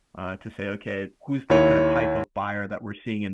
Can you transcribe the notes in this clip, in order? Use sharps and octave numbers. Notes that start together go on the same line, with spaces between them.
D#2 E4 C#5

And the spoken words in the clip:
uh, to say, okay, who's the kind of type of buyer that we're seeing in